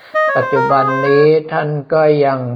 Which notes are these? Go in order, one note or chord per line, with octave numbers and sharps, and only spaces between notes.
D#5
C#5
C5
A#4
G#4
C5
C#5